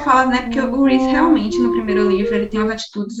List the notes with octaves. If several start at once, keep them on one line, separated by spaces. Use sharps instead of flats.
C4
A#3
C4
F4
F#4
A#4
A4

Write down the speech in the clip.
fala, né, porque o Reese realmente, no primeiro livro, ele tem umas atitudes,